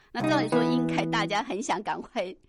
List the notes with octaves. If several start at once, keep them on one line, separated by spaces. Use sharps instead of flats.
C2 D#4
E3 B3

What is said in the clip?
那照理说，应该大家很想赶快，